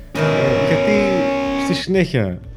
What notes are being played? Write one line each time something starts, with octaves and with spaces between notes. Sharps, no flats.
B2 D#3 E3 C#4 E5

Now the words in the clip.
Ε, γιατί στη συνέχεια